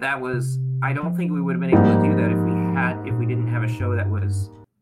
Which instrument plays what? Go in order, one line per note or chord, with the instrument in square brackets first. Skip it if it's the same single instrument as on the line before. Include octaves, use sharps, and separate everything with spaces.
[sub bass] C3
F3
[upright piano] G#2 G3 A#3 D#4
[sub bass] A#2
G2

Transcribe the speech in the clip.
that was. I don't think we would have been able to do that if we had if we didn't have a show that was